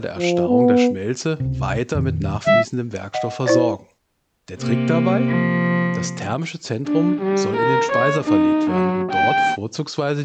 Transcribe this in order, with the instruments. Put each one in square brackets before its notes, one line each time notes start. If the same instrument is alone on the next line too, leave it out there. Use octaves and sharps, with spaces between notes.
[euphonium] F3
B3
[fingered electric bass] C#2 C3
F2 A#2 D#3
[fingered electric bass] D3 G3 G#3 [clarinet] E5
[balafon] D#5 F#5
E4 C5 D5
[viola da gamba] C3 A#3
[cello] F3
[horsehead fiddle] D4
G3
A#4
C#5
D#4
F#3
G5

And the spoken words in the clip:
der Erstarrung der Schmelze weiter mit nachfließendem Werkstoff versorgen. Der Trick dabei? Das thermische Zentrum soll in den Speiser verlegt werden, um dort vorzugsweise